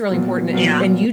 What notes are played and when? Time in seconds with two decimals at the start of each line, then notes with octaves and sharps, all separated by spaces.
0.11 A#2 F#3 B3 F4
0.53 A#2 F#3 B3 F4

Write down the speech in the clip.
really important. And, yeah. and you